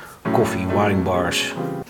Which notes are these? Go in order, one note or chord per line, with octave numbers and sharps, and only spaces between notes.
A2 F#3 A3 C#4
A#2 F#3 A3 D4
B2 G#3 C#4
C#3 E3 G3 C4 F4